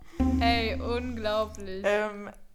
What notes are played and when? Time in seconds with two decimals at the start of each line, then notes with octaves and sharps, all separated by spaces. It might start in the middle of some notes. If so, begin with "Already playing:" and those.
0.20 D#2 C4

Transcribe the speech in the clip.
Ey, unglaublich. Ähm,